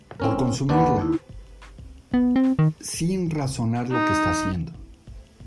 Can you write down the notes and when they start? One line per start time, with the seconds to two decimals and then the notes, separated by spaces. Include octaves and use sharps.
0.20 C4 C#4 A#4
0.69 D#2 D4 B4 D5 F#5 B5
0.99 D#4 E4
2.14 B3
2.36 C4
2.59 D#3
3.91 D#4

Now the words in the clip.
por consumirla sin razonar lo que está haciendo.